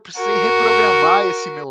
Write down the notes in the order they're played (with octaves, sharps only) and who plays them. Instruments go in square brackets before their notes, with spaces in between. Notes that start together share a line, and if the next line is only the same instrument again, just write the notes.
[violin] F#4 A#4